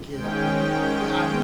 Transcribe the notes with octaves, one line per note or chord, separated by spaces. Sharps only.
G#2 D#3 G#3 C#4 G5